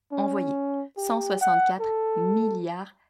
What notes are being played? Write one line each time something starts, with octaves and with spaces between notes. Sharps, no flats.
C#4
G4
F#5
A4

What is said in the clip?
envoyés. 164 milliards